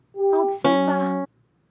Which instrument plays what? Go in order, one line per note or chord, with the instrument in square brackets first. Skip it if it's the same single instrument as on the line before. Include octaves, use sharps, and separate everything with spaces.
[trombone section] G4
[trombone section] F#3 [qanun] C#4